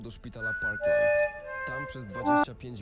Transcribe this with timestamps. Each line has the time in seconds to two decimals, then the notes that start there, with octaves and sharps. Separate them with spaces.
0.39 F#6
0.80 D5 G#5
1.41 C5
2.09 C5
2.22 D4 G5 A5